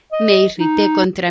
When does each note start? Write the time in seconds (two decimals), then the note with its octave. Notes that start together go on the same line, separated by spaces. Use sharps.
0.13 D#5
0.60 D#4